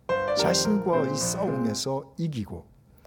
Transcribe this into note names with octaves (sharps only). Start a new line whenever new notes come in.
G1 C5
D5
F2 D#3 G3 A#4
C5
A#1 A#4
A#2 G#3 C4 C5
A#1
A#2 G#3 C4